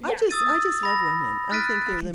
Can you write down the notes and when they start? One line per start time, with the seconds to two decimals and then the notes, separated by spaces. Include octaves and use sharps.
0.29 D#6 E6 A6 D#7
0.83 B5 A#6
1.51 F6 F#6 A6 B6 D7 D#7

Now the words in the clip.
i just i just love women i think they're the